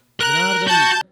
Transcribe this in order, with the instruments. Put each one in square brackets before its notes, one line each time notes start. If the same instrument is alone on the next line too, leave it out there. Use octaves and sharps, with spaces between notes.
[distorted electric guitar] A#4 A#5 [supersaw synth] F#6
[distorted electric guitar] F#4 [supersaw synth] A5 G6